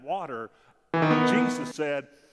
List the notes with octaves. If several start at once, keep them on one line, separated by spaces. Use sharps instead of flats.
E3
D#3
B3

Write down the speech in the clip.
water, Jesus said,